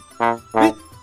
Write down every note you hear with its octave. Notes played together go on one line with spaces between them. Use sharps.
A#2
A2